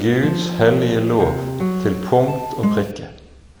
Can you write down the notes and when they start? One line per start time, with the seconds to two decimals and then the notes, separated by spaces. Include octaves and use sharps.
0.23 F3
1.20 C3
1.60 F#3
2.28 A5
2.63 G#3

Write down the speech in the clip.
Guds hellige lov til punkt og prikke.